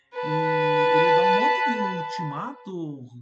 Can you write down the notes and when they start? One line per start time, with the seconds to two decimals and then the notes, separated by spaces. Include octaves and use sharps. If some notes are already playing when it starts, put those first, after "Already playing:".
0.14 B4 A5